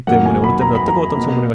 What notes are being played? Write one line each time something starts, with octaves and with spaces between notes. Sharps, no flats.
F2 D#3 F#3 A#3 F#5
G#5
B5
A#5
B5
A#5
B2 A#3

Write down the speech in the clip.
때문에 어느 때보다 뜨거웠던 청문회가